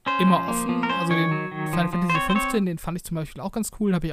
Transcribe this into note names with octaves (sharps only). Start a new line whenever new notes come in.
C#4 C5
F3
A#3
F3
A#4
C#4 C5
D#3 C#5
F#3
D#3
F3
F3
C5
C4 C#5
C5
C4 C#5